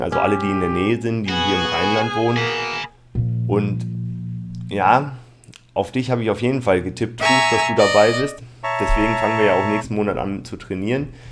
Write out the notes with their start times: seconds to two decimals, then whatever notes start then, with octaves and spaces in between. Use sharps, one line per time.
0.12 C#4 G4
1.29 B3 F#4 G#4 G#5
2.36 B2 A#3 G#5 B5
3.15 A#2 F3
7.20 E5 G#5 A#5 C#6 E6
7.78 D5 D#5
8.64 C#5 E5 A5 A#5 C#6